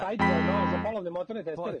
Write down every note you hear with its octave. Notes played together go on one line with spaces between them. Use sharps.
F2 G#3 G5 B5 B6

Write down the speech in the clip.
sajt za, no, za polovne motorne Po, testere.